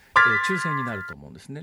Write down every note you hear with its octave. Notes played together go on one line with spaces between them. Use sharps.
C6 D6 F6 G#6 A6 B6